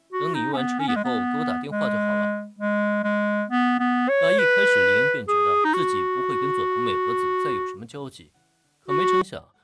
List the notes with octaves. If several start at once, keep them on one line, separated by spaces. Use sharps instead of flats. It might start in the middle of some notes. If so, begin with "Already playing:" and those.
F#4
D#4
C#4
B3
C#4
B3
G#3
B3
G#3
G#3
G#3
B3
B3
C#5
B4
G#4
D#4
F#4
F#4